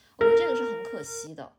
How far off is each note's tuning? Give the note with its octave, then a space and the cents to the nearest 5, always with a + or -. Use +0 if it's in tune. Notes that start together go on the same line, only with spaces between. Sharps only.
A#4 -20